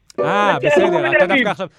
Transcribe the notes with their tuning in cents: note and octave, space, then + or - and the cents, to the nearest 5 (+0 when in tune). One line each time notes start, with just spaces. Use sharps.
B4 +0 D5 +0
F4 +0 E5 -45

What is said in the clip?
אה, אנחנו בסדר, אתה. דווקא עכשיו...